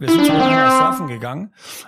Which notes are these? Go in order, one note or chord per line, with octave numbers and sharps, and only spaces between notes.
E4
D4
D#3
C4